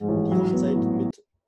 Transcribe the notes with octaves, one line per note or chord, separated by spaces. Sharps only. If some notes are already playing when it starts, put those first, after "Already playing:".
Already playing: G#2 F3 G#3
A1
F#3
B3
A2